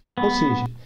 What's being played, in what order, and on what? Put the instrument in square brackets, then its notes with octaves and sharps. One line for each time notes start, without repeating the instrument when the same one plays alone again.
[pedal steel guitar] B3